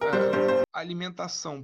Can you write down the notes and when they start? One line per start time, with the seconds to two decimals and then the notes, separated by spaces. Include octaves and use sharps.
0.01 A#4
0.13 G3 C5
0.33 G2 C5
0.48 C5